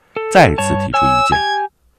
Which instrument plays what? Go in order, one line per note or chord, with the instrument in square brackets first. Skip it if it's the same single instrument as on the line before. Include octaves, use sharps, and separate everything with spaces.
[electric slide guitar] A4
G2 C#5 A5
[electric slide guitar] C#5 G#5 [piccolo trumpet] E6
[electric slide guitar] G4 G#5 [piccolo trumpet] G#6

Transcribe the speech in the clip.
再次提出意见。